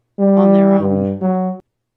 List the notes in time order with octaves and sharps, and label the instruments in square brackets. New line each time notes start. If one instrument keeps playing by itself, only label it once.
[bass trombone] G3
G2
F#3